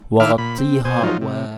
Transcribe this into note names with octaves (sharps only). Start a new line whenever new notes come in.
D#3 E4 E5 F5 D6 F6
A#2 B5
C4
B2 C5 G#5
F3 F#3 D#4 F4
C3